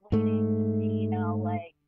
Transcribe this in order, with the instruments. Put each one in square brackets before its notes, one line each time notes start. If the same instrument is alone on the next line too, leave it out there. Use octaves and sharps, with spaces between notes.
[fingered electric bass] G#2 A3